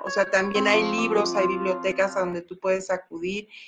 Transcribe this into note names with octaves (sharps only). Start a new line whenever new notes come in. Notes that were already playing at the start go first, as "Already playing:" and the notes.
C#5
C4
F3
D6
F4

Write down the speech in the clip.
O sea, también hay libros, hay bibliotecas a donde tú puedes acudir